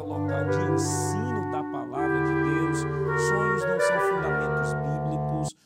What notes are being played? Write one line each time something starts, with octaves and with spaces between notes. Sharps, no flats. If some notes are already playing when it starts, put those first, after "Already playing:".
Already playing: G2 D3
D4
A#4 C#5
G4 B4
E4 G4
D4 F#4
E2 D3 E4 G4
F#4 A#4
A#4 C#5
B4 D5
G4 B4
D2 D3 F#4 A#4